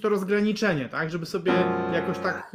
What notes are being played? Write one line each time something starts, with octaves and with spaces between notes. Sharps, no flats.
F#2 B2 F3 G#3 C#4